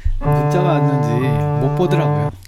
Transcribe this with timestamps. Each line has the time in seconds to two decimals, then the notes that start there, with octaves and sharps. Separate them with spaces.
0.22 D3
1.21 D3
1.87 D3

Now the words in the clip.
문자가 왔는지 못 보더라고요.